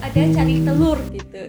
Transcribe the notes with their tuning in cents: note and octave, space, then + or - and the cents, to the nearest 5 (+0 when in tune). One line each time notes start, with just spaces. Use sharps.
D#3 +45